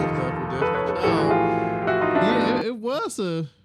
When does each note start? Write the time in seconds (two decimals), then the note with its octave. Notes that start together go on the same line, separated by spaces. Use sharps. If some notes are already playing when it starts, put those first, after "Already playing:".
Already playing: F1 D#2 D#3 D#4 F4 G4 A4
0.61 A4 B4
0.75 B4 C#5
0.89 A4 B4
1.03 A#1 A2 E3 G4 A4
1.17 F#4 G#4
1.27 G#4
1.31 F4 G4
1.82 G4
1.87 E4 F#4
2.01 D#4 F4
2.15 D4 E4
2.29 A3 B3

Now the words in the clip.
and stuff with Destiny Child. Yeah, it, it was a